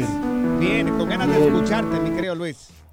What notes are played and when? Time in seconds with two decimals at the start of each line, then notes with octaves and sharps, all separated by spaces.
0.02 D4
0.23 B3
0.44 E3
0.65 C#4
0.86 A3
1.07 F#3
1.28 D4
1.48 A3
1.70 E3
1.91 E4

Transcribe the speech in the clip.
Luis. Bien, con ganas de escucharte, mi querido Luis.